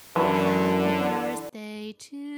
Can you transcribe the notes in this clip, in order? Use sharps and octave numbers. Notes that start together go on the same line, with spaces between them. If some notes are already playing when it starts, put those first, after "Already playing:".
F#2 D3 E3